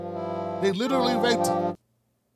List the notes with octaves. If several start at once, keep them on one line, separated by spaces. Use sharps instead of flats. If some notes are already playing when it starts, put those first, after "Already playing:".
Already playing: G2 F3
E4
A4
G2 F3 G4
G4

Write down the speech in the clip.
They literally raped him.